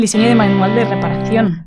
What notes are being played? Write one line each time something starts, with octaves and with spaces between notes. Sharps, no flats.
C3 G3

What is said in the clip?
diseño de manual de reparación.